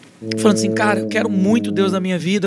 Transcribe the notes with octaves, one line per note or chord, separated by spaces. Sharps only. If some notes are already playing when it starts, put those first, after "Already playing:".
A2
G#2